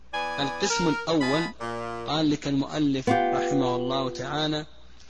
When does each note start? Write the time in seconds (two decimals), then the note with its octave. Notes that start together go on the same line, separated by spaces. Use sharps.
0.13 E3 B3 D5 G#5
0.70 A#4
1.20 B3 F4 D#5 G#5 A5 B5
1.60 A#2
3.07 B3 F4 G4